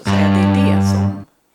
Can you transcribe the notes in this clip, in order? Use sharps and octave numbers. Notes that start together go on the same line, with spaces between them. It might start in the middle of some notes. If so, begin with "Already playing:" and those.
G2